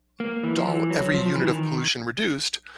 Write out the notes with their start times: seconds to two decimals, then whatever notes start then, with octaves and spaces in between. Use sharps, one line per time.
0.20 A#3
0.43 E3
0.57 F3
0.67 E3
0.90 F#3
1.14 F3
1.26 F3
1.35 E3
1.45 D#3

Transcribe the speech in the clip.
dollar, every unit of pollution reduced